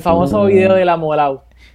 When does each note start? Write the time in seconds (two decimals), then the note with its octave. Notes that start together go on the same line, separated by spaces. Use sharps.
0.09 F#2
0.20 C#3
0.31 G#2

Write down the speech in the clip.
famoso video de la Molau.